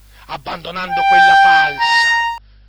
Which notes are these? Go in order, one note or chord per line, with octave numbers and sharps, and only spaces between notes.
G5
A#5